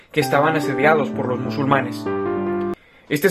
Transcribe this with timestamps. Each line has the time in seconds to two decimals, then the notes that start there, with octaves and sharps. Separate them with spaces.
0.22 C3 G5
0.43 G5
0.53 D4
0.63 G4
0.83 A3
1.14 A2
1.45 A2
1.75 D4
2.05 G2 G4
2.26 F4
2.37 G3
2.47 F4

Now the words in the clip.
que estaban asediados por los musulmanes. Este